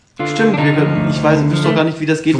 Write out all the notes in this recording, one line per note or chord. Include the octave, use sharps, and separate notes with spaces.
D3 F4
D3
D4
D3 D#4
F3
D2
D2
D3
F3
A3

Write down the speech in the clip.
Stimmt, wir können, ich weiß, wüsste doch gar nicht, wie das geht.